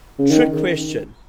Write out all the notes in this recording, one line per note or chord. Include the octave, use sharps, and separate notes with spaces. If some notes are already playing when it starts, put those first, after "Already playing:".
C#3
D#3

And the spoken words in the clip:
trick question.